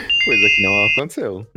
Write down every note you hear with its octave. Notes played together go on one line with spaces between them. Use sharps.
F7
C7
D#7
E7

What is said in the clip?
coisa que não aconteceu.